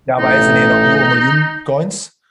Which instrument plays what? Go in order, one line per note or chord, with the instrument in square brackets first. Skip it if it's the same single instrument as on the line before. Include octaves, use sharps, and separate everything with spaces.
[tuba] A1 [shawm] D#4